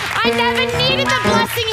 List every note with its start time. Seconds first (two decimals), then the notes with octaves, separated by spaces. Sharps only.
0.25 A#3
0.73 D2
0.89 B2
1.05 B5 D#6 G#6 A#6
1.24 B2 G3 G#3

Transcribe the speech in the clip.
I never needed the blessing